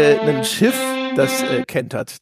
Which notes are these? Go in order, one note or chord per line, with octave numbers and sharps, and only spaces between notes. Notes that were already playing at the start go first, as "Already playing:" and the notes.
Already playing: A3
C4
C4
C4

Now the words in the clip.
äh, ein Schiff das äh, kentert.